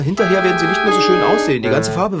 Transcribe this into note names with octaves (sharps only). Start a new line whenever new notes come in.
A3 G4 G#4 E5 G5 G#5
D4 D#4 G#4
A2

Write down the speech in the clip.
hinterher werden sie nicht mehr so schön aussehen. Die ganze Farbe